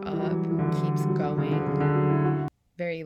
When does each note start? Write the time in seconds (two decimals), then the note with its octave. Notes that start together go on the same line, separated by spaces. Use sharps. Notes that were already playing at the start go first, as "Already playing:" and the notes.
Already playing: G3
0.13 E3
0.23 F#3
0.51 E3
0.59 D3
0.65 E3
1.00 G3
1.09 F#3
1.23 D3
1.38 C#3
1.52 D3
1.67 C#3
1.80 D3
1.95 F#3
2.10 E4
2.25 F#4